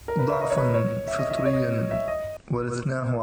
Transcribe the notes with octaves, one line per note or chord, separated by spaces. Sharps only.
A#4
B4
E5
D#5
C#5
B4
C#5
E5
D#5
E5
D#5
C#5
D#5
E5
D#5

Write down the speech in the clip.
ضعف فطري ورثناه